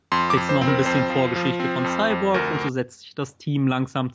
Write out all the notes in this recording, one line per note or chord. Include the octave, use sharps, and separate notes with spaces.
F2 C6
D6
F2
C5
C4
A#4
F2 C5
F3
F3
C4
F2
F2
D2 A#4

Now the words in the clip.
kriegst du noch ein bisschen Vorgeschichte von Cyborg und so setzt sich das Team langsam